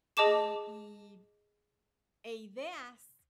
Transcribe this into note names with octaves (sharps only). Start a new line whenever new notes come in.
G#4 D#5 A5 D6 E7